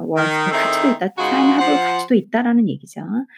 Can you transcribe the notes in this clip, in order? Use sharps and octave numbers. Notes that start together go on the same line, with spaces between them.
D#3
D#3 C4 D#4 E4 G#4 A4
G#2 C#3 G#3 F4 F#4
F3 C5 F#5